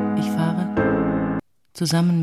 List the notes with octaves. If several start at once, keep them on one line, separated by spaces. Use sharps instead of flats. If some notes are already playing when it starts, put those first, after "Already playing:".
Already playing: G#2 G#3 B3
A1 A2 E3 G#3 C4 A4 C5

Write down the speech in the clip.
ich fahre zusammen